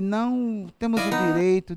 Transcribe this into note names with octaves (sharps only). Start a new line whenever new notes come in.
E4 D5 D#5 F5
B3 D#4 A#5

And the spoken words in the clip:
não temos o direito